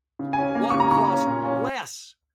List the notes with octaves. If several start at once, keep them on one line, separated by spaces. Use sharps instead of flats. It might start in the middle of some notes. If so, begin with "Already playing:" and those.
C#3
G#5
C#4
A#3
C#3 C#6
A#5
C#3 C#6
C#4
A#2
C#4